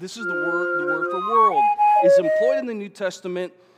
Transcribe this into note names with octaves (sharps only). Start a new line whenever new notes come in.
F4 C5 F6
F6
F6
D#6
C6
C#6
F#5
G#5
G#5
D#5
C#5
D#5